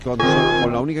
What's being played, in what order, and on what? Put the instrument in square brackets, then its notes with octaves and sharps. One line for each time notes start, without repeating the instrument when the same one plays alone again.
[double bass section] D#3 C4 [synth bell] F4 [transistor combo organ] G#5